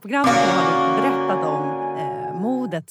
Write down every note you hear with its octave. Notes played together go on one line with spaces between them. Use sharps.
D3 A#3 C#4 F#4 F5 G#5 D6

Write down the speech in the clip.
programmet nu har du berättat om eh, modet